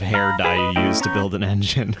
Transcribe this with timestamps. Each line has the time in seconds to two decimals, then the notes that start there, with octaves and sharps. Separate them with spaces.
0.14 F5 A#5 B5
0.44 G#4 B4
0.56 B4 D#5
0.76 A3 C#4 E4 D#5 G5
1.00 B3 C#4 A#5 C#6 G6